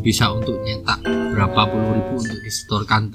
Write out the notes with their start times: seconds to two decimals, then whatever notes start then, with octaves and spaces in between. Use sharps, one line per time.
0.24 C5
1.05 E3 A#3 G4 G6
1.37 F#3
2.25 A6